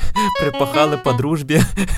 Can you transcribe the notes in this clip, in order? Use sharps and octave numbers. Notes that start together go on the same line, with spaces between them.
B5
C#5
C#4
D#4
F#4
B3